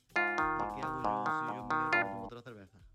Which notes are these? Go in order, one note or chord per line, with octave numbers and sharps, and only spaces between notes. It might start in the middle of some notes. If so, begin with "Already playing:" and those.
G#2 F4
D#3
G#2
D#3
G#2
D#3
G#2
D#3
G2 F4